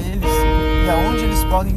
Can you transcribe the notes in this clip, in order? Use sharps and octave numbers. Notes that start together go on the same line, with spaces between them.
D#4 A#4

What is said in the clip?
eles e aonde eles podem